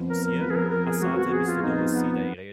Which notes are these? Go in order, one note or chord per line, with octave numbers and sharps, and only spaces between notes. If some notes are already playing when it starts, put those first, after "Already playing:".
Already playing: F2 F3 B3
A#4
A#4
F2 F3 B3 B4
G#4
A#4
A#4
G#4
F2 F3 B3 F#4
F#4
G#4
F4
F2 F3 B3 D#4
B3